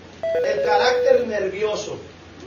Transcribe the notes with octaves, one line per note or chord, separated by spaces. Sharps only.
E5
B4
C#5
C#5
B4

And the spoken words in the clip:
El carácter nervioso